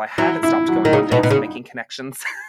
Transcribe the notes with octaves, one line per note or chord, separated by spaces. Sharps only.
F#3 E4
E4
F#3
D#3
C#3 D#4
B2
D#4
B2
C#3